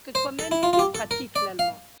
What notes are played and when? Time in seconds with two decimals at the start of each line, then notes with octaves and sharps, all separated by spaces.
0.15 C5
0.39 A4
0.51 E4
0.63 F4
0.73 F4
0.79 G4
0.95 A4
1.11 A#4
1.36 D5
1.59 F5